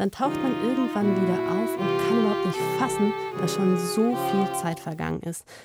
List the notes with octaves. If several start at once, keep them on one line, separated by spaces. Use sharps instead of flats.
C#3 E3 G3 D#4 F4
A#2 G3 E4 F#4
C3 E3 G3 F4 G4
C3 E3 G3 G4 A4
C#3 E3 G3 F#4 G#4
C#3 F3 F4 G4